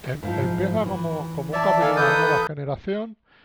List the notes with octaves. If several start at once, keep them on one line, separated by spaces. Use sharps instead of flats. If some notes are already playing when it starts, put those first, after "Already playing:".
G#2 F3 E4 F5
E3
C#5 D5 E5 A5
D#3 A#3 A4 F5 G#5
A4 B4 D#6 G6